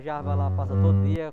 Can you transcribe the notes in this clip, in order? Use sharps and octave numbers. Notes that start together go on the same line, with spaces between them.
F#2
G2